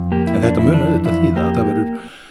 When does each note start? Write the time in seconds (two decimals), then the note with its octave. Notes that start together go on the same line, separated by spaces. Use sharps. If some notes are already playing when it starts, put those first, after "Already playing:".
Already playing: F2
0.12 A#3 G4
0.27 E4
0.42 F2 D4
0.59 E4
0.74 E3 D4
1.05 F2 E4
1.36 A#3 G4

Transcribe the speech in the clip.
en þetta mun auðvitað því að það verður